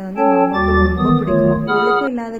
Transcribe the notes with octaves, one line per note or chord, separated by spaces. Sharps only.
C#4 A4 C#5 G5 A5
D#2 G3 F#4 D6 A6
D#3 E3 B3 D#6
D#3 A3 F4 C#5
G#4 F#5 B5 D#6 F6